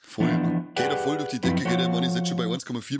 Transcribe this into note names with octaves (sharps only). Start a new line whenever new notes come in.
E3 F3 B3 D4 E4
G4 G#4 B4 D5 F#5
F#2 F3 C4 E4 B4
F3 F#4 A4 C5 C#5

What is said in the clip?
Voll. Und geht er voll durch die Decke, geht er, man ist jetzt schon bei 1,4